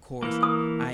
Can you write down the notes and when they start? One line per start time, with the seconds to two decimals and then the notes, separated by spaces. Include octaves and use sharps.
0.23 E3 A#3
0.43 D#6